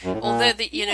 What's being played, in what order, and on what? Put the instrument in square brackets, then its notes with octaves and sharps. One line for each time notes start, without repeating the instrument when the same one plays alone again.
[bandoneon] F#2
A2
A#2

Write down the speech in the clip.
Although, the, you yeah.